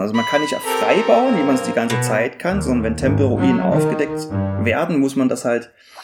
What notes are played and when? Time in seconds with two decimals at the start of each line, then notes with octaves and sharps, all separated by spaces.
0.15 B5
0.65 C4 G4 A4 A#4
1.24 G2 A#3 C4 A#4
1.90 B2 B3
2.51 D#2
2.99 G#1
3.35 F#3
3.71 D#3
4.31 G2